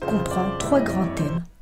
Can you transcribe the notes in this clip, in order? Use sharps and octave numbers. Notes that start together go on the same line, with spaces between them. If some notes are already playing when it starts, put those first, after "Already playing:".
F2 C#3 F3 C5
D5
F#1 F2 C3 E3 G3 E5
D#5
D5
C#5
C3 C5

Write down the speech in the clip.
comprend trois grands thèmes